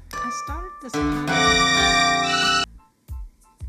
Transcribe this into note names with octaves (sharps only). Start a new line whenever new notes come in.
D5
D3
F2 F#5 D6 A#6
F4 G4
E6 F#6